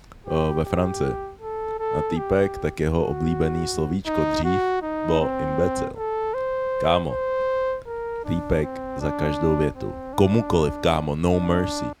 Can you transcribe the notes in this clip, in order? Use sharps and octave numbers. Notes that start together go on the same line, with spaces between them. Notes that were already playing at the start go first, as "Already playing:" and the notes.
G4
G4
A4
A4
G4
F#4
D#4
F#4
D#4
C4
A4
C5
C5
A#4
D4
C4
D4
C4
D4
D4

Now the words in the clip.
o, ve Francii. A týpek, tak jeho oblíbený slovíčko dřív bylo imbecil. kámo, týpek za každou větu. Komukoliv, kámo, no mercy.